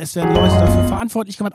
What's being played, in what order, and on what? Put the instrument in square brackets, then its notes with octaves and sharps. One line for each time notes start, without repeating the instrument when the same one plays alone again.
[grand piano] F#3 G4 G#4
[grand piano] A1 D#5 F#7 [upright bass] F#2
[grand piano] F4 D#5 C6
[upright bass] B3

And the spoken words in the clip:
Es werden Leute dafür verantwortlich gemacht.